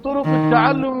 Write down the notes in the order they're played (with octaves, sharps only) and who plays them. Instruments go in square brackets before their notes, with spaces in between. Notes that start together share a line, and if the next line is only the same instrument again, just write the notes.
[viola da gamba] D#3